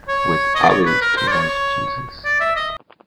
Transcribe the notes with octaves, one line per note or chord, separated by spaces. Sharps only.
C#5
D#5
D5
C#5
B4
A#4
C5
D5
C#5
D5
E5
D#5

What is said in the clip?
with others towards Jesus?